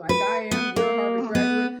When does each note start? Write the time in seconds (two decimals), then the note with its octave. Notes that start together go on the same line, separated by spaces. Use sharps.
0.09 B4
0.51 B3
0.76 A#3
1.35 B3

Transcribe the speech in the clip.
like I am. You're a Harvard uh-huh. graduate.